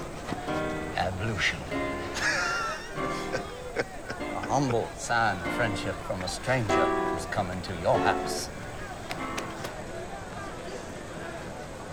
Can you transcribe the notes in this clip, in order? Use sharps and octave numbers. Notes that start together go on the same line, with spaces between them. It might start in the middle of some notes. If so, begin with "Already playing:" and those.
D#3 G3 B3
G#3 C#4 F4
D#3 G3 C4 F4
G#3 B3 D4 F4
A#2 F3 A#3 D4
F#3 B3 E4 G4
F3 A3 C#4 F#4 A4
E3 A3 C4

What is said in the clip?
Ablution. a humble sign of friendship from a stranger who's coming to your house.